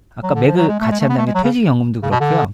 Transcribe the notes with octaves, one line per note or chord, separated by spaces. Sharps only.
F#3
D3
F3
F#3
G#3
A3
G#3
A3
B3
A3
G#3
F#3
C#3
C#3
B2
D3